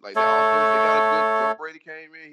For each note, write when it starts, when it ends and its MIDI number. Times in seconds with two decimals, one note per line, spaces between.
0.16 1.52 57
0.16 1.52 69
0.16 1.52 73